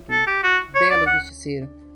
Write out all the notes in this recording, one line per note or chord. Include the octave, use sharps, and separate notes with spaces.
A4
G4
F#4
C#5
D5
F#5